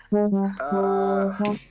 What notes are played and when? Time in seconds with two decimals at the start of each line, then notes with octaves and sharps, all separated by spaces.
0.12 G#3
0.32 G3
0.71 G3
1.39 G#3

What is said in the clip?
Uh,